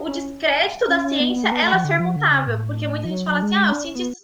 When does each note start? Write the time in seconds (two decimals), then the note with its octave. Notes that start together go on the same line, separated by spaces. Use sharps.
0.08 C#4
0.88 C#4
1.04 C#4
1.20 B3
1.36 B3
1.44 A3
1.52 B3
1.62 A3
1.73 F3
1.84 D3
2.00 F3
2.16 D3
2.31 C#3
2.47 A2
3.05 F3
3.11 F#3
3.27 F#3
3.43 G#3
3.72 D4
3.84 C#4
3.95 B3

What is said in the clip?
o descrédito da ciência ela ser mutável, porque muita gente fala assim, ah, os cientistas